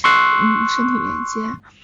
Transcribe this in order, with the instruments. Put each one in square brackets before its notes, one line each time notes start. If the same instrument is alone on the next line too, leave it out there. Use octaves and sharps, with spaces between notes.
[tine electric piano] C6 C#6 E6 F#6 C7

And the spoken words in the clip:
嗯，身体连接，